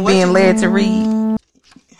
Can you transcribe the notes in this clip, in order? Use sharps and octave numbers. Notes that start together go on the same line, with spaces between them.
A3